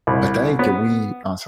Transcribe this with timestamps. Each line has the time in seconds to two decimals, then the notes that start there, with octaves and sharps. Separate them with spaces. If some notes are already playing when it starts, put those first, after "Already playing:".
0.07 C2
0.59 B3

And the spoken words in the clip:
Peut-être que oui,